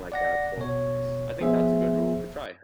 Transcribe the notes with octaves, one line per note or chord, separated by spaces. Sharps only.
D5 F#5 A#6
B2 C#5
F3 B3 G#4 C5 E5